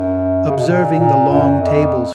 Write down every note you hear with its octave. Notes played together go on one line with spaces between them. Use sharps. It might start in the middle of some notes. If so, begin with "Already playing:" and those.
Already playing: F#2
C#3
B2
A#2
A#2
F#2
F2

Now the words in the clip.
Observing the long tables